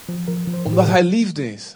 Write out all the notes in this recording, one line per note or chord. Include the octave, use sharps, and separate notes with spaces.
F3
F3 A#4
F3
C5
A2
G4
A4